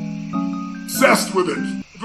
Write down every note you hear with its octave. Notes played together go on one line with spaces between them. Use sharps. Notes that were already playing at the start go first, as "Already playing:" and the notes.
Already playing: E3 G#3 C#4
F#3 A3 C#4 D#6
D#6
G6
F3 A3 D4 F#6
G3 C4 G6